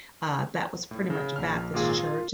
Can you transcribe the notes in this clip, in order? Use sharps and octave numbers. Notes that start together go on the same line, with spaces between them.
A2
C#3
A#1 F6
G#1 A#2 F4 G#4
F4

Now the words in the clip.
uh, that was pretty much Baptist church.